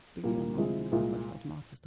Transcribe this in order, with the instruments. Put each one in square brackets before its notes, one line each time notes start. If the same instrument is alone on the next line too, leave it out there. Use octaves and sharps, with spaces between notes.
[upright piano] C2 A#2 G3 A#3
C3 F3 G#3 E4
C2 A#2 G#3 E4